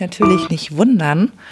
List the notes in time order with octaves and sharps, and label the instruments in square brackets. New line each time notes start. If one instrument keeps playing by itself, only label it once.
[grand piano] E3 D6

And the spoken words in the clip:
natürlich nicht wundern,